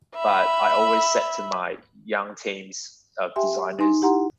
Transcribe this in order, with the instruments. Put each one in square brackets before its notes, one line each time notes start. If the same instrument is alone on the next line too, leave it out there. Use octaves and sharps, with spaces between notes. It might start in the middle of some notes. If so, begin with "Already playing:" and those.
[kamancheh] E5 B5
[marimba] G4 E5 G5 G#5 C6
D#4 G#5 C6
E4 G4 F#5 A#5 C6